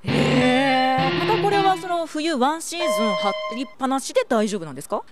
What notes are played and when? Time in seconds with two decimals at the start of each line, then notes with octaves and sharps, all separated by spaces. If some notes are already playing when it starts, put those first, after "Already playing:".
0.08 D3 C4
0.42 D5
0.99 E3 F4
1.53 E4
2.80 D#5 C6